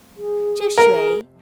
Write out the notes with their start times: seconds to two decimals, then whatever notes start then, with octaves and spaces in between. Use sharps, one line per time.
0.17 G#4
0.78 A#4
0.93 G#4